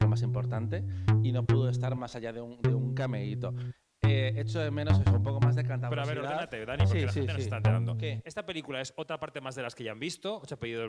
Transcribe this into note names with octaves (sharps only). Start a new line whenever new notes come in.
A2
A#2
B2
G#2
G2
F#2
A2
A#2
A#2
B2
C3
B2
A2
G#2
G2
G2
A2
B2
G2
G#2
A2
A#2
A2